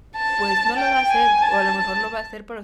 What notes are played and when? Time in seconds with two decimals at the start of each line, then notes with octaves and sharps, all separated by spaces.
0.16 A5
0.78 G5
1.11 G#5
1.42 A5